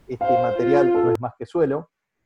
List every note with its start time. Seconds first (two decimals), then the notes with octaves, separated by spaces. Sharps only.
0.21 C5 F5
0.58 F4
0.94 A4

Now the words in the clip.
este material no es más que suelo,